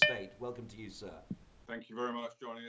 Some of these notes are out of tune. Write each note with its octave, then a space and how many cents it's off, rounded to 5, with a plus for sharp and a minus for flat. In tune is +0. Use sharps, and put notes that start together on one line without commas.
D5 +35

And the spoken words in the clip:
State. Welcome to you, sir. Thank you very much, Johnny.